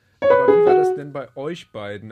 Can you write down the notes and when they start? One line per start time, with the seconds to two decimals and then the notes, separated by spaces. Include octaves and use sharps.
0.22 C#5
0.30 B4
0.48 G#4
0.67 F#4